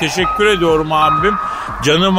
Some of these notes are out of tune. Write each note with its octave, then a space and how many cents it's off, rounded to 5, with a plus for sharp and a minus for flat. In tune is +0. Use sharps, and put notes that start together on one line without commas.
D#6 +25
D#6 +15